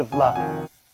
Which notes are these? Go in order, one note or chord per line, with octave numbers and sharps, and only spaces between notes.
F1 G#5
F#5
F2 D#3 G#5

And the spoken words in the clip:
of love.